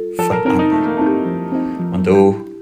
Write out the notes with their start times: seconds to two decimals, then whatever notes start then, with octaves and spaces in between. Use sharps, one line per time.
0.19 F3 A4
0.32 A#4
0.45 C4 D#4 A#4
0.59 D#4
0.72 F3 A3
0.85 A#3
0.97 A3 C4 D#4
1.26 F3
1.52 C4 D#4
1.80 F3